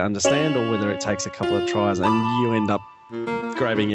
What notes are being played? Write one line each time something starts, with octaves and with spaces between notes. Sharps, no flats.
C#4 C#5 E7 F#7
F4
A5 B5 D6
A#2
A#3
A#3
E4
C#3